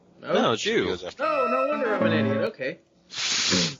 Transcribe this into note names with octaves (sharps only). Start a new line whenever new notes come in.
D#5 E5 E6
A3 D5
C4 D#4 G#5
A2 A3 D4 C#5